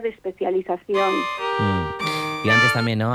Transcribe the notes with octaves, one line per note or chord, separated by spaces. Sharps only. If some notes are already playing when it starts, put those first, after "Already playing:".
D5 C6 D#6
G4 A#4
D#3 D6
A4 D5 F6